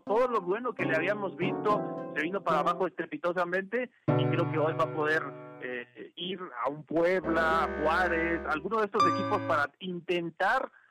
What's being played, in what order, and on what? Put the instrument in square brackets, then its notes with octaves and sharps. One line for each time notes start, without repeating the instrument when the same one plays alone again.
[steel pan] C4
C#3 G3 C4 D4 C#5
D3 F#3 A#3 C#4 D#4 F#4
E3 F#3 C4 E4
C5
F3 E4 F#4 G4
[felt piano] B2 D3
[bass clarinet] C#2 [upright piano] F#3 A3 C4
[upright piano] G3
[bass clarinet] A2 [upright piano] C#4 [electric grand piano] D6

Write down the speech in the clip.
Todo lo bueno que le habíamos visto se vino para abajo estrepitosamente y creo que hoy va a poder eh, ir a un Puebla, Juárez, alguno de estos equipos para intentar